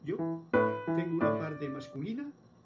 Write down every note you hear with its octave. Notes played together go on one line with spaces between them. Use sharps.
E3
A2 B4
E3
A2 D5